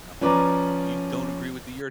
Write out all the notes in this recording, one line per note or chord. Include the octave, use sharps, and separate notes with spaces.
F3 C#4 B4 D5 A#5 D6